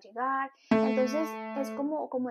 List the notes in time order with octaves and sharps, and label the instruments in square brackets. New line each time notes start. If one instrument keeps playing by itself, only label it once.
[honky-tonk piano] A3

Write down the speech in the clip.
llegar. Entonces es como, como